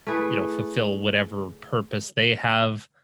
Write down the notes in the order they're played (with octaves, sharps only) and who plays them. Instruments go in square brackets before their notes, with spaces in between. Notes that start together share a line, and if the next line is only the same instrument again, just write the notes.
[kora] A3 E4 G#4 B4